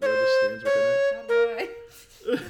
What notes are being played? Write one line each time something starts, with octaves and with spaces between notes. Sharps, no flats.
C#5
C5
C#5
A#4